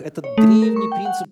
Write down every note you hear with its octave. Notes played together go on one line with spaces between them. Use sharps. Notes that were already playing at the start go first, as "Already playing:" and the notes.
C#5
A3
A#4
C#6
G5
F#5